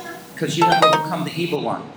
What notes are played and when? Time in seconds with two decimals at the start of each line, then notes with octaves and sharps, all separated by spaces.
0.61 A4
0.72 G5
0.82 D#5
0.93 D#4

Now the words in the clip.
Because you have overcome the evil one.